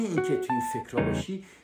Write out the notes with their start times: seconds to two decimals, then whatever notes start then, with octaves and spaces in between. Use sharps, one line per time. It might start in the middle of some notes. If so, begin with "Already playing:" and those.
0.18 F#4
0.50 A5
0.98 E2 C#3 G3 B3 C#4 D#4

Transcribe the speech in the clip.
اینکه تو این فکر باشی